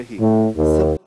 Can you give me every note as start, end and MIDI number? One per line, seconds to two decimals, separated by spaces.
0.20 0.48 45
0.56 0.93 39